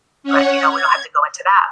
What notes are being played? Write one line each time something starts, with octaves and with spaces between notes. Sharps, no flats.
C#4 C#5 F#5
G#6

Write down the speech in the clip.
but you know, we don't have to go into that.